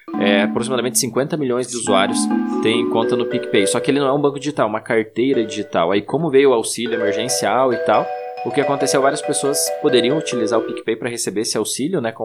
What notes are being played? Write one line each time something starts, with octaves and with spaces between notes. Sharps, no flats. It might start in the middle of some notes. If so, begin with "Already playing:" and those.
E4
A3 D4
B3
A3 D4
B3 E4
D4 F#4
D4 F#4
F#4 B4
A4 D5
B4
A4 D5
A4 D5
A4
B4
D5
B4 E5
D5 F#5
B4 E5
D5 F#5
F#5
E5
D5 F#5
B4 E5
A4 D5
D5 F#5
B4 E5
D5 F#5
B4 E5
A4 D5
F#4 B4
E4 A4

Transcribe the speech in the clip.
É, aproximadamente 50 milhões de usuários têm conta no PicPay. Só que ele não é um banco digital, é uma carteira digital. Aí, como veio o auxílio emergencial e tal, o que aconteceu, várias pessoas poderiam utilizar o PicPay para receber esse auxílio, né, com